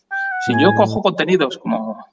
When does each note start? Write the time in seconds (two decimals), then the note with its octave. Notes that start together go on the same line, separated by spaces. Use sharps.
0.11 G5
0.32 F#5
0.47 A#2
0.53 A2 G#5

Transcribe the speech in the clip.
si yo cojo contenidos como